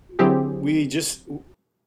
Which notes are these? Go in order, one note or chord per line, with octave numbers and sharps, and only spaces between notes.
D3 F#3 C4 E4 G4 G#4